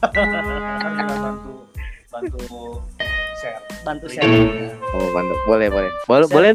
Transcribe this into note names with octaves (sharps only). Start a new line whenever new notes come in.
G#3 B6
D#5
A#2 A3 B3 E4 A4 C#5
C5
D5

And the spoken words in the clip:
Ntar kita bantu bantu share. bantu share ya. oh mantap boleh boleh. Boleh Share boleh.